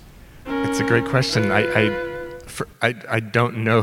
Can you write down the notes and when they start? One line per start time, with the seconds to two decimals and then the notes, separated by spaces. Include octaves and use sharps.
0.45 C#4 A#4
1.30 F4 B4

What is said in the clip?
It's a great question. I, I, for, I, I don't know.